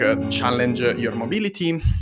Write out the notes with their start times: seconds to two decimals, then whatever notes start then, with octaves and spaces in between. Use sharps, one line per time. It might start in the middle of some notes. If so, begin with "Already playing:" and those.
Already playing: A2 C#4 C#5
0.09 F#2
0.23 A3
0.38 G#3
0.54 G#3
0.68 F#3
0.83 F#3
0.98 G#2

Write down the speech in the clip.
uh, challenge uh, your mobility.